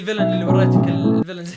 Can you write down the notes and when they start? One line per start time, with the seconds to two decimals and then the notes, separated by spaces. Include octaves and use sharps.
0.18 B1 E5
0.47 B2 F#3 C#4
0.75 A1
1.04 E3 A3